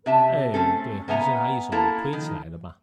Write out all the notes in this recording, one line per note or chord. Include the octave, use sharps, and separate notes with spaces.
C3 E5 A5
A3 C4 C#4 A4
A#3 B3 E5 G#5 A#5
A#3 E4 A4 A#5
D#3